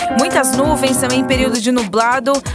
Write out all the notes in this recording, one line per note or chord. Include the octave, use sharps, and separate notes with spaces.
F5
C4 G5
B2
B2
A3